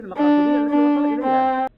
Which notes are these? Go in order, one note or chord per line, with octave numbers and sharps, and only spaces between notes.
D4
D4
C4